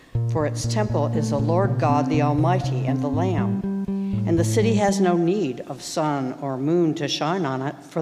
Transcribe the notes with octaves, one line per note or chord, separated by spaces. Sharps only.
A#2
A#2
A#2
A#2
A3
A#2
C3
C4
C3
C3
C3
C4
A2
G3
G3
G3
A2
A2
G3
G3